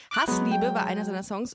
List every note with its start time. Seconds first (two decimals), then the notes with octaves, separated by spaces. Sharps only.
0.11 D6 F#6
0.28 F#3 G#3 B3
0.51 G5